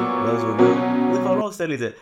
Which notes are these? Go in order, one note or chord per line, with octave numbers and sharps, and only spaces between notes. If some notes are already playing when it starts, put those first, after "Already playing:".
Already playing: A#2 F#3 B3 C#6 E6
B2 F#3 C#4